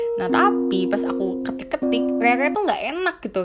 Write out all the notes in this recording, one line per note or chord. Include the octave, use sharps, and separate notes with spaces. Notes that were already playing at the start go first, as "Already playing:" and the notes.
Already playing: A#4
C4 F4
A#4
C5
C4 F4 D5
F5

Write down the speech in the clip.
Nah tapi pas aku ketik-ketik Rere tuh nggak enak gitu.